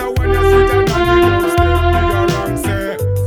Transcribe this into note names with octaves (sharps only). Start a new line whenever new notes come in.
G4
F4
F4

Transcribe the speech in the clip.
a one ya sweeter than the dubstep. Bigger wrong say.